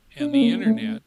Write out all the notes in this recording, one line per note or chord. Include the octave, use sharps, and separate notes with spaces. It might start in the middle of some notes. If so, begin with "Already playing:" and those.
D4
C#4
A#3
A3